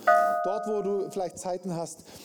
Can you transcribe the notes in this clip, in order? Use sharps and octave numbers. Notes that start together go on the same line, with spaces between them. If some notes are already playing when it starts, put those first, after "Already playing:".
D#5 F5 D#6 F#6